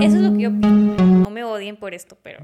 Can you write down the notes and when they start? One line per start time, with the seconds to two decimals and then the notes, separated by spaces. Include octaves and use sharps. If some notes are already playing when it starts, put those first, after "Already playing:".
Already playing: G#3
0.63 G#3
0.98 F#3